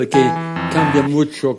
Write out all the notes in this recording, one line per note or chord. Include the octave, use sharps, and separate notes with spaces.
E3 G#5
E3
F2
G1 A5